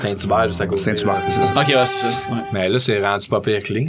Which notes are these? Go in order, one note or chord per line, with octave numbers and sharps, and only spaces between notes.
F2
G4